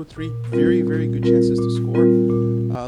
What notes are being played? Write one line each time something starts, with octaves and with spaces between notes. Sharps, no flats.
A#2
G3 C4 F4 A#4
A#2
G3 C4 F4 A#4
A#2
G3 C4 F4 A#4
A#2